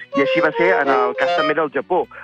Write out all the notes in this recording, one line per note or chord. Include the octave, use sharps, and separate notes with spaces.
C#5
C5
A#4
C#4 F4 G#4
C5
F5
D#5